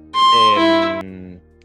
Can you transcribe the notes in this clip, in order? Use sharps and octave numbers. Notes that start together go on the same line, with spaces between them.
C6
E4